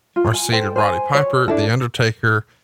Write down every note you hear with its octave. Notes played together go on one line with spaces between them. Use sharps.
F4
G#5
A4 C5 G5
C5 G#5
C#5
D4 E4 A4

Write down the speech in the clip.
are seated Roddy Piper, The Undertaker,